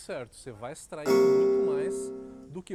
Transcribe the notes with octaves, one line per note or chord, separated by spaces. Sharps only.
C3 G3 A#3 C#6